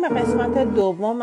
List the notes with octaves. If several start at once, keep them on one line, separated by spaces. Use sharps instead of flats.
E1 D#2 D3 A#4
A#4
B4